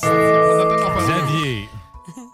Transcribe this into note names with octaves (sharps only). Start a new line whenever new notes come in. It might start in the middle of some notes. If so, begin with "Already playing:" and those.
E3 A3 D#5 D6 C7